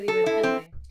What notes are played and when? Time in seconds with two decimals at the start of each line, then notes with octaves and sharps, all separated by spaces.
0.08 A4
0.26 E4
0.43 C4